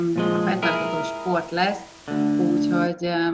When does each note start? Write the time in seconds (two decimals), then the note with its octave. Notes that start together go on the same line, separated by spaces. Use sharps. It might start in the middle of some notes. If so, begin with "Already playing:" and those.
0.16 A#2 F3 G#3
0.63 E4 G#4 A#4
2.08 D2 D3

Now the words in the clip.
a fenntartható sport lesz, úgyhogy